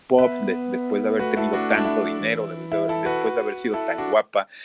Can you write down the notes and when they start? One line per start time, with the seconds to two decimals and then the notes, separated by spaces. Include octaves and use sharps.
0.18 B3 B4 E5
1.19 A3 F#4 B4
1.37 E4 A4
1.53 D4 F#4
1.70 E4
1.77 D4
1.85 E4
2.21 E3
2.72 E4
2.89 E4 A4
3.06 F#4 B4
3.73 E4 A4
3.98 D4 F#4